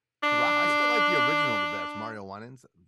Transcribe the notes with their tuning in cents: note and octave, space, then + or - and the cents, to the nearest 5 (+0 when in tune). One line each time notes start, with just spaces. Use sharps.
D4 +5